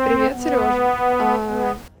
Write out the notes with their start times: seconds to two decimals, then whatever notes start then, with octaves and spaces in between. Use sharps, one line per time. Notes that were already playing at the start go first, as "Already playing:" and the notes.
Already playing: C4
0.32 B3
1.46 B3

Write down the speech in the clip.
Привет, Сережа. А